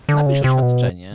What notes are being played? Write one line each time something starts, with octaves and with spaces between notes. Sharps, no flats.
D3
C#3
C3
B2